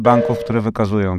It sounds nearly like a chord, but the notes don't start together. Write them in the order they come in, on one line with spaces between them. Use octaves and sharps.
A#4 D#5 D5